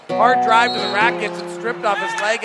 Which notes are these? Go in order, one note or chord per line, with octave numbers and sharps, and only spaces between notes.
B2 F#3
G#3 B4 G#5 A5
F3